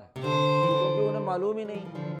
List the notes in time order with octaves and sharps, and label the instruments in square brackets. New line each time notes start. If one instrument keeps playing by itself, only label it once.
[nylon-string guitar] C3
[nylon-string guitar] D3 [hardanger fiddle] C5
[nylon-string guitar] E3
D3
G3
F3
E3
D3 F3